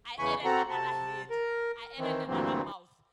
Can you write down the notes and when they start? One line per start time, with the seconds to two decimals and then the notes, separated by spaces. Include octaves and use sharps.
0.19 E2 C#3 E3 G#5 B5 C#6
0.44 C4 F#4 A4 F#5 A#5
0.70 C3 A5
1.30 A#4
1.99 D#3 E3 C4
2.27 D2 G2 A#2 E3 F#3 C4